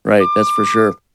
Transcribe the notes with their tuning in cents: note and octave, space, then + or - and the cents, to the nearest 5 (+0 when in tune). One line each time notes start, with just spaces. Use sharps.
D6 +25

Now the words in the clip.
Right, that's for sure.